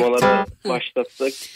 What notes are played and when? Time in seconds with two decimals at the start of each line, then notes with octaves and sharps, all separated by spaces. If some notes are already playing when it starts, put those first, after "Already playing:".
0.22 G3 G#3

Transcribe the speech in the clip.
Klimaları başlattık.